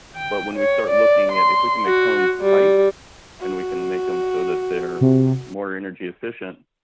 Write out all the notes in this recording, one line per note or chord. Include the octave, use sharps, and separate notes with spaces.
G5
C#5
D5
C6
F#4
G3
F#4
C3